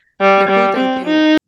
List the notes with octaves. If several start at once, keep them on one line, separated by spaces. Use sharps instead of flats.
G3
G3
C4
D#4